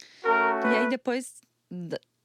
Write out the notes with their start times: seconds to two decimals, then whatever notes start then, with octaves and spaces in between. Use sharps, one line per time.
0.24 A3 C#4 F#4 A#4
0.62 B4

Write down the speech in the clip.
E aí, depois